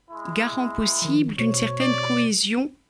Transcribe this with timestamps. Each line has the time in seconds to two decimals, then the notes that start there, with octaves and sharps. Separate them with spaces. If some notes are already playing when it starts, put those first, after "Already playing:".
0.10 G#3 E4
1.02 D#3 F3
1.38 B2 F#4 C5 C#5
1.81 D5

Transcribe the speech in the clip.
garant possible d'une certaine cohésion